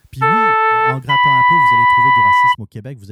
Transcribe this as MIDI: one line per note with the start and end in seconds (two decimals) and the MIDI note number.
0.21 0.90 69
1.09 2.51 83